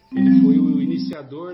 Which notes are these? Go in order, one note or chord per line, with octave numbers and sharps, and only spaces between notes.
C4
G3
C4
F3
B3